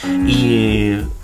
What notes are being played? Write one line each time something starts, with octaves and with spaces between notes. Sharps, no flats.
F#2